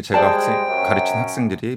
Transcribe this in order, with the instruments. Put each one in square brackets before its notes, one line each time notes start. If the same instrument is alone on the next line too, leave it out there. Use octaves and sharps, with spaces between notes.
[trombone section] G3 G#3 [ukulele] C5 D5 A5 [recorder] G5
[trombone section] F#2